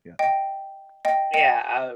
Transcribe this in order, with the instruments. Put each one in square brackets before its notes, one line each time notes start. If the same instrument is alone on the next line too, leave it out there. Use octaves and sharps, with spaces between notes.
[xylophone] D#5 G5
D#5 G5
D#5 G5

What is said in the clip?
Yeah, Yeah.